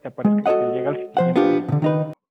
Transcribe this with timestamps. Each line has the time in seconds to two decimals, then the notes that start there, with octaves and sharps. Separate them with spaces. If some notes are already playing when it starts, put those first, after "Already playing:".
0.25 G#3
0.46 F#4 A4 C#5 D#5 F#5
1.17 F3 C5 F#5
1.36 B3 D4 F4 G4
1.68 B2 D3
1.82 D#3 D#4 B4